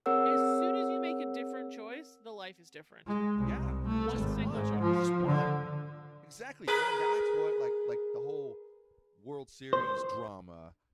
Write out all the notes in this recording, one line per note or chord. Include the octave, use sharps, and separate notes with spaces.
C4 G#4 A#4 C#5 F#5 E6
G#3
C2
A3
G#1
G#2
F3
D3
G#4 A#4 B4
C5